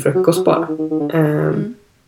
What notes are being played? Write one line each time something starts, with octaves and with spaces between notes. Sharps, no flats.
F#3
F#3
F3
E3
D#3
D#3
D#3
D3